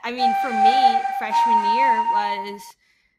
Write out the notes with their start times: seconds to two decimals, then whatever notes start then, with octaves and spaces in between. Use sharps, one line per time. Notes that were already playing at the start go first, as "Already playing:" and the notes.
0.19 G5
1.32 A#5